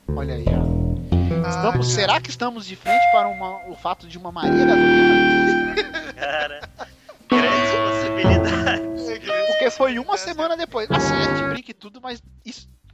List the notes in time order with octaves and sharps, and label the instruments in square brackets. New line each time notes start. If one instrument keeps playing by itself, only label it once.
[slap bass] D2
E1
F2
E3
B2
[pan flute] F5
[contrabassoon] D#1 [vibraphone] F4 [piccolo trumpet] G5
[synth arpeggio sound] B3 [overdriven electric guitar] E4 C#5
[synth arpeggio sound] F2 A2 F#3
[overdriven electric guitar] D#5
[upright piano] G1 G#5 [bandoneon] D#2 [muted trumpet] C#4